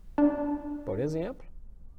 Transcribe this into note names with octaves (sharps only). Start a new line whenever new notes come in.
D4